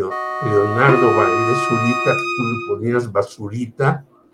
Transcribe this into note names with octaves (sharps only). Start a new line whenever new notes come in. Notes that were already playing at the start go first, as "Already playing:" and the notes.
F#4 D#5
E4 F4 C6 D#6